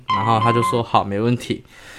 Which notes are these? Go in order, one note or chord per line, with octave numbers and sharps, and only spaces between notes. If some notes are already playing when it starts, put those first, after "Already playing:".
C6
C#3 B5
F#3
C6
F#3
C6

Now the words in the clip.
然后他就说好，没问题。